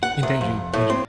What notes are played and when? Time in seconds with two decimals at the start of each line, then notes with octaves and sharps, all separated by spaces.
0.03 F#5
0.23 C2
0.41 F2
0.74 A2
0.90 C4